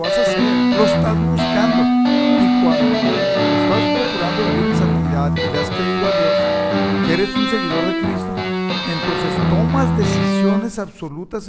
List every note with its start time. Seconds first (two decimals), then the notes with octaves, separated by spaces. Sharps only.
0.05 F#3 D5
0.39 B3
0.72 E2 D5
1.05 E2
1.38 B3 E5
1.73 B3
2.05 D4
2.38 B3
2.71 A3 D5
2.94 E5
3.05 F#3
3.17 D5
3.38 D4
3.71 D4
3.95 B4
4.04 E2 C5
4.37 A3
4.71 E2
5.05 E2
5.38 F#2 B4
5.54 B4
5.71 F#3
6.04 F#2 D5
6.38 F#2
6.71 G3
7.04 C4
7.36 C4
7.70 E4
8.03 F#2
8.37 F#3
8.69 F#2 C5
9.03 F#3
9.36 E2
9.69 E2
10.02 G3